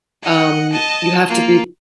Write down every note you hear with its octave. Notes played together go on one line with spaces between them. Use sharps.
D#5 F#5
D#5 A5
A#3 F4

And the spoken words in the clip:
um, you have to be